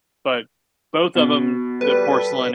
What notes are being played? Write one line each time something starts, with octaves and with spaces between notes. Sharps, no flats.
B2
G3 A4 B4